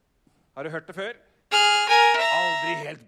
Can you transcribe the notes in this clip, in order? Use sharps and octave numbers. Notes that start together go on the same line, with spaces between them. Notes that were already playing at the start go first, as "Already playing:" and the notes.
G#4 F6
A#4 G#5
E5 A#5